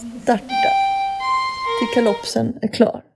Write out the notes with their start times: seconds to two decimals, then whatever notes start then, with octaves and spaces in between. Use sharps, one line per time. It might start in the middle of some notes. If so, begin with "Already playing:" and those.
0.50 G5
1.20 C6
1.67 A#4